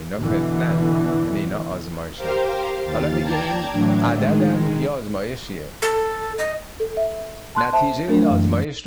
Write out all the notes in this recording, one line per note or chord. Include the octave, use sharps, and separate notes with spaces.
B2 D3 E3
G4 A#4 C5 F5
D#2 F5 A6
D5 G5 A5 A#5 G#6
A2 D3 E3 F#3 D4
D#3 G#3
A4
D#5
A4
E5
A5 C6 F#6
C5 E5 A5
F#3 A3 D4 A#4
F#2 E3 F5